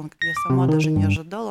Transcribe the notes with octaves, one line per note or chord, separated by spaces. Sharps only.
A#6
D6
C3
D#3
D#3
G2